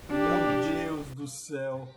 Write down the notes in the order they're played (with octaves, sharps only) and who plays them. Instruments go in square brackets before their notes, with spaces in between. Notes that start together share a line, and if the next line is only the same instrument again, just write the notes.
[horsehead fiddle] D4 G4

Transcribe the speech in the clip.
Meu Literalmente. Deus do céu.